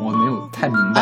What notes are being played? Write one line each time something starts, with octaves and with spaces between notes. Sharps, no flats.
C#6
F6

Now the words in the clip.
我没有太明白。